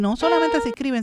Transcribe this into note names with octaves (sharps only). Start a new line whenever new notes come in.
A#4